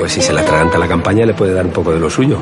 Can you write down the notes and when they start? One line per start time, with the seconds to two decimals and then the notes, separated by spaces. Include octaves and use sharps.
0.19 C4
0.28 D5
0.37 D#4
0.47 B4